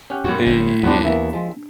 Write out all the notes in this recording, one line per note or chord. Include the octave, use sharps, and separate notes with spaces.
C#4 G4 F#5
B1 F#2 F#4
G1
D#2 A2 F#3 B3 C4 D4
E3 A#3 B3 E5
F3 G#3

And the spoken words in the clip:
E